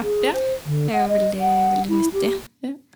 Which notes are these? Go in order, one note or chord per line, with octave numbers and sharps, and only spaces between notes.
G#4
C5
D3
F#5
D#5
F#5
E4
G4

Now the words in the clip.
da. Ja. Det er jo veldig, veldig nyttig.